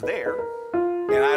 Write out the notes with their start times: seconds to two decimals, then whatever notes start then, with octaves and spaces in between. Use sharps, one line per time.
0.03 B4
0.26 B4
0.38 A#4
0.74 F4
1.09 G#4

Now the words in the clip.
there, and I